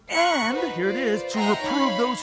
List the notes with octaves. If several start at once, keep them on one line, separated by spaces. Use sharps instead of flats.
A#5 C#6 F#6 C#7
D#4 F#4 B4 C5
F4 B4 C5 D5
D#5 E5 F#5 G5 A#5 C6
D#4 C#5 F5 B5